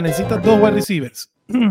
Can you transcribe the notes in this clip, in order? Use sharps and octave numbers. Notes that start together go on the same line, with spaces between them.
B4 C5 E5 F5
F2 A#2 G5
F2 A#2 D#3 C4 G#4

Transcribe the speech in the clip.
Necesitas dos wide receivers